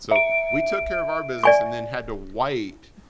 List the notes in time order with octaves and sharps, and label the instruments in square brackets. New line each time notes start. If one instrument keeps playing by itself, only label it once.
[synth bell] E5 D7
[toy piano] D5 G#5 C#6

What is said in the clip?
So we took care of our business, and then had to wait